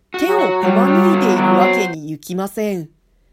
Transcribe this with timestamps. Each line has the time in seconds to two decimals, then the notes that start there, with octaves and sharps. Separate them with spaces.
0.14 F#4
0.27 F#3
0.39 F#4
0.63 F#3 G3
0.87 G3
1.13 B3
1.37 F#3 G3
1.61 C5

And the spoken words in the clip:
手をこまぬいでいるわけに行きません。